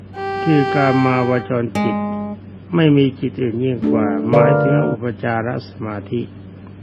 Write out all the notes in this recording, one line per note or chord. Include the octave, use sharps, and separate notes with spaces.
G4
G#3
A3 D4 F#4 A4
D3 F#4 A#4 B4 D5 F5